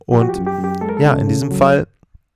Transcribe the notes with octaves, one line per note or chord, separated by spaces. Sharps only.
F3 G4
F#4
G4
F#2
G4
F#2
G4
G#3 A4
A#4
A4
C#3
C#3
F#3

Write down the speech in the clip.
Und ja, in diesem Fall